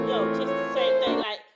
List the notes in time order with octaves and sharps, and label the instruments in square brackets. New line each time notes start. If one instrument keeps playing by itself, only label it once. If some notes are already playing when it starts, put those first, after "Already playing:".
Already playing: [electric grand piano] E3 A3 C4 F4 A#4 [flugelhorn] C#5
[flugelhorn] C#5
C5
[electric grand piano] A#3 D4 F#4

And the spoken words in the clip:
you know just the same thing. Like